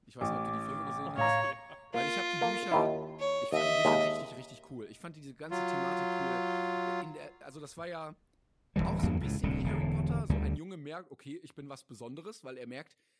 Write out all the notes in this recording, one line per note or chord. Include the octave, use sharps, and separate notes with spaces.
A1 D6
A2 C#5 F5 A#5
A#3 F4
A#3 A4 A#4
D#2 D#3 E4
C#5
D#2 D#5 E5
D#2 G#3 A#3
F#3 F4
D1 C#2 E3 G3
E2 G2 F#3 A#3
C#2 A2
D1 C2 D3
E1 A2 D3
D2 D3 G3